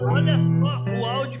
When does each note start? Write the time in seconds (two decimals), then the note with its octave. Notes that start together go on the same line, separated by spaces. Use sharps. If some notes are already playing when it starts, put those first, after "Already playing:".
Already playing: B2 B3 G4
0.10 E3
0.87 G3
1.04 G3